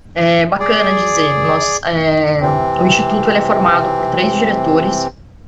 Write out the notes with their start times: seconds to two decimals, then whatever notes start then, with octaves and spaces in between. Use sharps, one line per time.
0.60 G#4 D5
2.41 C3 E3 C4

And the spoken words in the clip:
É bacana dizer. Nós, é, o Instituto ele é formado por três diretores.